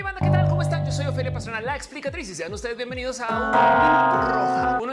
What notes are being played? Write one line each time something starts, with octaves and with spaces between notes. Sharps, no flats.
G1
A3 F#5
C3 A#3 B3
F#4 A4
B3